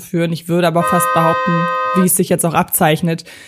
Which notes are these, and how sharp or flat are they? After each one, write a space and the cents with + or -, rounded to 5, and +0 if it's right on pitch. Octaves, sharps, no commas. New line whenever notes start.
D#4 +0 C5 -20 D#5 +0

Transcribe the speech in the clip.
führen. Ich würde aber fast behaupten, wie es sich jetzt auch abzeichnet,